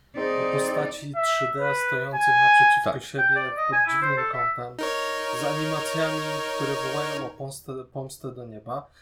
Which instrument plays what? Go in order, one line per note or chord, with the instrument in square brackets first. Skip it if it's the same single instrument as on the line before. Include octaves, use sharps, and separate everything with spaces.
[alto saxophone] C4 [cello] D#4 D5 [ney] G#4
[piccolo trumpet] E5
B4
G#5
[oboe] G5
D5
D#5
G#5
E4
C5
A4
E5
[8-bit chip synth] D#4 A#4 C#5